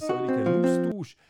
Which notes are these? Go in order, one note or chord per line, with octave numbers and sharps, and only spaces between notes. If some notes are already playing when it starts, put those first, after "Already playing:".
Already playing: D#4
F#4
C4
F3
C4